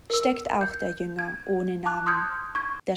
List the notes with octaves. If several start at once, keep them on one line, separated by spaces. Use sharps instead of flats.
A#4 E6
G6
G#6
A5 D6 F#6
C6 D#6 F6 G6 G#6
C#6 G#6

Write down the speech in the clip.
steckt auch der Jünger ohne Namen, der